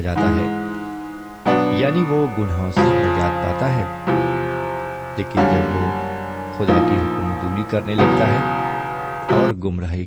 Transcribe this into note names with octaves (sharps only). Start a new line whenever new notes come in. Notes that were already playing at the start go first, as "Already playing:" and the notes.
G#2 E3 G#3
B2 F#3 B3 D4
F2 C#3 F3
E2 C3 F3
F#2 D3 G3 A#3 C#4
A#1 A2 F3 A#3 D#4
E1 E2 C#3 F#3 B3
C3 F3 G#3